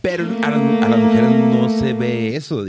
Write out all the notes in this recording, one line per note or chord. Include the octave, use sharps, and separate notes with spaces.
A3 A#3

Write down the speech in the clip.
Pero a las, mu- a las mujeres no se ve eso.